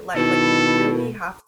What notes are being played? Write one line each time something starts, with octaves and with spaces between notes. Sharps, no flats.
B2 D#3 E4 A4